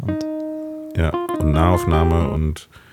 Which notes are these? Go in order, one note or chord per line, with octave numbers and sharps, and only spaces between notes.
D#4
F4
F4
D#4
D#4
F4
G4
G#3